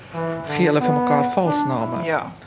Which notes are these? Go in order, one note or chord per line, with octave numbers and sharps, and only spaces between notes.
E3
D3
B3
D4
E4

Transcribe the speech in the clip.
gee hulle vir mekaar valsname. Ja.